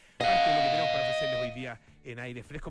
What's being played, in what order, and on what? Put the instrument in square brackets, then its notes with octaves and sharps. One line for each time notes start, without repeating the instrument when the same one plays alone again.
[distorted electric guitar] D#5 F#5 [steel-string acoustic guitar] F5